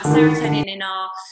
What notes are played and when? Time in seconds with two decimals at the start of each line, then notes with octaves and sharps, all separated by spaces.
0.05 D3
0.11 D#3
0.44 D3